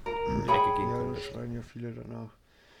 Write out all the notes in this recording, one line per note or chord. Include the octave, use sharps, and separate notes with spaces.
A#4
G#4 C#5 G5 B5